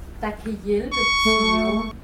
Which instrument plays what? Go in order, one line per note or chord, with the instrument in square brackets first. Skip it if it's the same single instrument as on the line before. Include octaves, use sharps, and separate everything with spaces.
[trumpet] C#6
[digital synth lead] A3